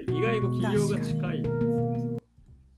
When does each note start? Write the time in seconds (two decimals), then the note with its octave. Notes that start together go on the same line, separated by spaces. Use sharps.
0.08 B2 F#4
0.26 G#3
0.42 B2
0.59 G#3
0.76 D#3
0.93 A#3
1.11 D#3
1.27 A#3
1.44 B2 A#4
1.61 A#3
1.78 B2
1.95 A#3